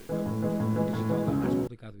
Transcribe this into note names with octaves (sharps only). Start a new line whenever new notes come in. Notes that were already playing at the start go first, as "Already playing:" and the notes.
E3 G#3
A2
E3 G#3
A2
E3 G#3
A2
E3 G#3
C#2
B2 F#3 C#4